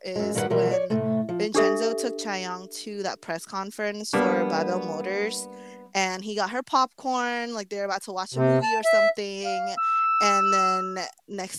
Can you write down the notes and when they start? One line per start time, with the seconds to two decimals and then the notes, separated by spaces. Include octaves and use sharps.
0.16 F#2 G#3
0.35 G2 D#3 G3 E4 B4 F#5
0.50 B2 E3 F3 G3 A#4
0.71 C#5 D5
0.90 A2 C3 A3
1.29 F3
1.55 D4 G4 A4 E5
4.13 G3 A#3 B3 D4
8.34 C3
8.63 A5
8.85 E5
9.44 F5
9.78 E6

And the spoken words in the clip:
is when Vincenzo took Chayoung to that press conference for Babel Motors and he got her popcorn like they're about to watch a movie or something. And then next